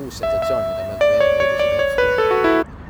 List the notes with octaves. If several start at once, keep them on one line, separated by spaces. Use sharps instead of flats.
E5
E5
D5
C#5
C#5
D5
C#5
B4
A4
F#4
E4